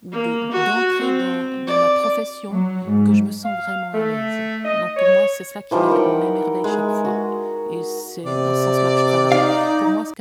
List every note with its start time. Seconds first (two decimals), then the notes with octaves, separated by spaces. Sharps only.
0.12 A#3
0.51 F#4
1.02 C4
1.67 D5
2.49 F#3
2.88 G#2
3.45 F5
3.94 A3
4.65 D#5
4.97 C#5
5.71 E3 F3 G3 D#4
5.88 A#4 F#5 G5
6.64 G#3
7.05 F#4
8.26 C3 D5
9.32 D#4 F5